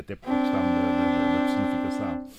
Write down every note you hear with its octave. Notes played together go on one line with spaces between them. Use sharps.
C4 D4